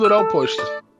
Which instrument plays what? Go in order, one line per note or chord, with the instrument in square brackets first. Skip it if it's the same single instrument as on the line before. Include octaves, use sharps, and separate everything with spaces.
[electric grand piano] E6
[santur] A4
D5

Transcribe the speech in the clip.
pendurar o posto.